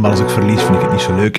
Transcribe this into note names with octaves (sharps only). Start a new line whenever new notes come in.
B2 F#3 B3 F#4 A4
B2 F#3 B3 F#4 A4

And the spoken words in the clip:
maar als ik verlies vind ik het niet zo leuk.